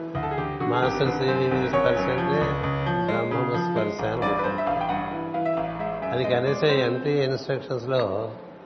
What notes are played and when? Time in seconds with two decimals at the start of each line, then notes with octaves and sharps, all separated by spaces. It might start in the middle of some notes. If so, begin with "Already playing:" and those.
Already playing: E3
0.15 D2
0.23 A4
0.31 G#4
0.38 D3 G4
0.60 D3 F#4
0.73 G#4
0.82 G#1 G4
1.05 D3 B4
1.28 F#2 C5
1.51 G#1
1.73 G#1 C#5
1.96 F#2
2.18 F3
2.41 C#2
2.63 C#2
2.86 F3
3.08 G#3
3.31 C#3
3.54 F3
3.76 G#3
3.99 A1
4.22 G2 D5
4.39 B4
4.44 G2 C5
4.58 E5
4.66 A1 F5
4.81 G5
4.89 G2 F#5
5.11 E3
5.34 E3 F5
5.45 E5
5.57 A1 F5
5.79 G#3 E5
6.02 F#2 E5
6.24 G#3 D#5
6.47 G#3 D5
6.69 C4 C5